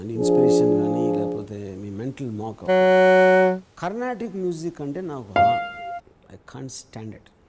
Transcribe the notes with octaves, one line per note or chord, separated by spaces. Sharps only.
F3 D4 G#4
F#3
F5